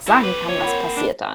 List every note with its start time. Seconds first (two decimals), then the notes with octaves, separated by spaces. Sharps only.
0.07 E4 A4 C#5
0.23 A#3 C4 B4
0.49 F4 C#5 D#7
0.64 A#4 F#5 B5
0.97 D4